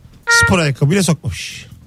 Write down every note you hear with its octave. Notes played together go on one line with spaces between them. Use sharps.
A#4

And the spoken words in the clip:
Spor ayakkabıyla sokmamış.